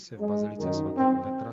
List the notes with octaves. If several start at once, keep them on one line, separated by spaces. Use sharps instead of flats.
G#3
F#2 D#3
C4